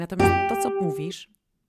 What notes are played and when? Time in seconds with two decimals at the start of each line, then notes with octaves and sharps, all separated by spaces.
0.20 G4